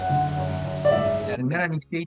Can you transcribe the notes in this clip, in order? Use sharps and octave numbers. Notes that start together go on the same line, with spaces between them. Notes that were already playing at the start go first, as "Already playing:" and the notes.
Already playing: F#2 F#5
D3
F#2
F#2
D5
G#2 E5
G#3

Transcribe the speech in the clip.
うのもうんやれて奈良に来てい。